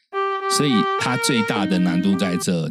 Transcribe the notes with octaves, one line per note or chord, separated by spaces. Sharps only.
G4
G4
G4
A#4
D#4
G4